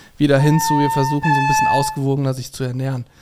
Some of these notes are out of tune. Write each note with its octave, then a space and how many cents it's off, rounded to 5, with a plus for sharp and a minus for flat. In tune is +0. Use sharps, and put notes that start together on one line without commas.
A5 +45
A5 -20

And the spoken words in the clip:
wieder hinzu, wir versuchen so ein bisschen ausgewogener sich zu ernähren.